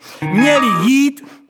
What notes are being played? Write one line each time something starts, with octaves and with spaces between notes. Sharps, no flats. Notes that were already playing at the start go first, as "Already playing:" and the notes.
D#3
D#4 G#5
D#5 D6 D#6
A#3 F4 G4 A#4